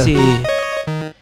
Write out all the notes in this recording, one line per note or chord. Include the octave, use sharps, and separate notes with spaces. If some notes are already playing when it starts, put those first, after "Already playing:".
F#4 A#5
C#5 D#5
D#3